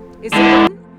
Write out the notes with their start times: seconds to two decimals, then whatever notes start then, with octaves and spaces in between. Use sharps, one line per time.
0.33 D3 G#3 B3 E4